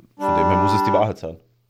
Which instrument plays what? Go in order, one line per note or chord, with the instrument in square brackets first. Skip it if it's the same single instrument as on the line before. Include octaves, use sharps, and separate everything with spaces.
[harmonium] G3 D4